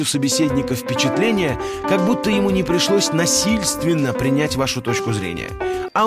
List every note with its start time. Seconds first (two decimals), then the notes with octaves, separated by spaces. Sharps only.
0.14 B3
0.32 C4
0.42 C4
0.50 B3
0.86 C4
0.96 D4
1.05 E4
1.14 F#4
1.59 G4
1.84 D4
1.96 C4
2.33 B3
2.51 C4
2.69 D4
2.87 E4
3.06 D4
3.18 C4
3.30 C4
3.42 D4
3.67 D4
3.79 C4
3.90 C4
4.03 C4
4.15 B3
4.27 C4
4.39 C4
4.88 G4
5.60 F#4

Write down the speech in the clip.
у собеседника впечатление, как будто ему не пришлось насильственно принять вашу точку зрения. А